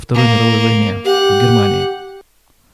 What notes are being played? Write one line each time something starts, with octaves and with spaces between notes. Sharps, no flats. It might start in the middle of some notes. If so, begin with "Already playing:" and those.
A#3
G4 F#5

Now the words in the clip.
Второй мировой войне в Германии.